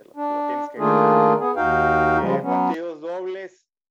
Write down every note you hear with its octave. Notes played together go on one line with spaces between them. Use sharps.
D4
D#3 A3 A#3 D4 F4 G#4
B3 G#4
D#2 D#4 F#4 F5 G5
C#3 F3 G3 G#3
F#3 B3 C#4